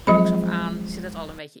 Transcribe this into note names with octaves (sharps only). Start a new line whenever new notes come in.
F3 F#3 G#3 C4 D#5 B5